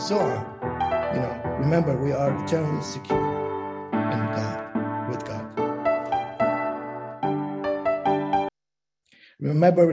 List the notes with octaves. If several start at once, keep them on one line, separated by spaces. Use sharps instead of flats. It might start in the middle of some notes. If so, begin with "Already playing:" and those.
Already playing: B2 A3 D4
A4
G4
E2 B2 B3
G5
E5
D5
E2 B2 B3
G2 D3 G3
G2 D3 G3 A4
A2 A3 D4
A2 A3 D4
B2 A3 D4 A4
E5
G5
B2 A3 D4 E5
D3 G3 D4 G5
D5
E5
D3 G3 D4 G5
G5